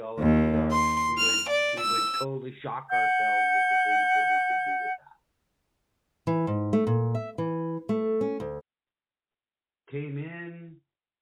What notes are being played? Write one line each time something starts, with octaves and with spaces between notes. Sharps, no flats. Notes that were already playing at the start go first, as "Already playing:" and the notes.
D#2
C6
F6
D5
E6
F#5 G6
E3
G#2
A3
A#2
E5
E3
A3
C#4
D2